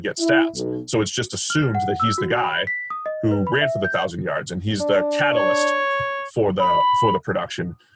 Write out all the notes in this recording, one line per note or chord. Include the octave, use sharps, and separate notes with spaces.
E4
B1
F6
F#5
E6
F#4
B5
B6
D#6
D#5
B4
B5
E5
G6
D4
C#5
B5